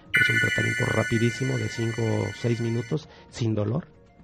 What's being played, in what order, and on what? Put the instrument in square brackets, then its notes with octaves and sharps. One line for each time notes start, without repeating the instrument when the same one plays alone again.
[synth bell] F#6 A6 B6 C7 D7 F#7